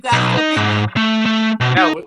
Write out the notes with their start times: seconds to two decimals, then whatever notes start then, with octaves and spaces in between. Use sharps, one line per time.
0.13 B1
0.37 D#4
0.57 G#2
0.97 A3
1.26 A3
1.61 B2
1.77 D#4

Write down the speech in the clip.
guys still thinking? No, what,